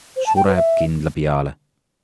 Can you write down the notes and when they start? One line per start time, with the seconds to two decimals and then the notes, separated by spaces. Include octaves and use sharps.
0.16 C5
0.26 A5
0.36 G5
0.46 B4
0.56 E5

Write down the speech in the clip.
sureb kindla peale.